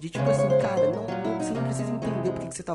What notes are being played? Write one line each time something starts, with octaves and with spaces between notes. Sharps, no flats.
E2 C#3 E3 G#3 B4
C#5
C#5
C5
A2 F#3 C#5
C5
A#4
A#2 F#3 F4
E4
D#4
E2 C3 F3 A#3
G#3
F2 C3 E3 G#3 A3
G#3